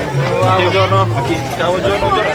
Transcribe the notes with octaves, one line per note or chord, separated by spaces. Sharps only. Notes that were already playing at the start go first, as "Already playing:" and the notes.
C#3
B2
A2
G#2
G#2
A2
C#3
B2